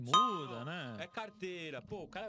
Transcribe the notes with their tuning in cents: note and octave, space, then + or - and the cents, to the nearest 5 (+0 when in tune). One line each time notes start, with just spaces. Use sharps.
C6 -5 D#6 -5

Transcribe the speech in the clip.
que muda, não. né? É carteira. Pô, o cara